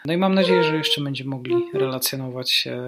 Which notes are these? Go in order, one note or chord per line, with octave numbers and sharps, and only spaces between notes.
C5
A#4
F4
G4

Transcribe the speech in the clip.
No i mam nadzieję, że jeszcze będziemy mogli relacjonować